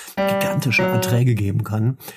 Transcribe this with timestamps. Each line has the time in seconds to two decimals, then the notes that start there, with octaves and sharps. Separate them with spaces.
0.17 G3
0.79 F#3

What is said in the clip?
gigantische Erträge geben können